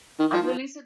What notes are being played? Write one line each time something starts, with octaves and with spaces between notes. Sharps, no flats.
D#3
F3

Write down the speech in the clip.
A violência